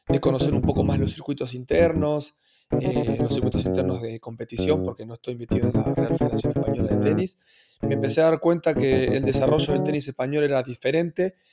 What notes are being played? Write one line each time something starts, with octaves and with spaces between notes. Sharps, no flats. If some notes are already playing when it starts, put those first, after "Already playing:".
C#3 E3
C#3 E3
C#3 E3
G#2 B2
E2 G#2
E2 G#2
E2
F#2
F#2
B2 D3
D3 F#3
B2 D3
A2 C#3
B2 D3
A2 C#3
G#2 B2
E2 G#2
F#2
F#2
F#2 A2
G#2 B2
A2 C#3
C#3 E3
C#3 E3
C#3 E3
B2 D3
A2 C#3
B2 D3
C#3 E3
A2 C#3
F#2 A2
G#2 B2
A2 C#3
G#2 B2
F#2 A2
G#2 B2
G#2 B2
A2 C#3
B2 D3
C#3 E3
D3 F#3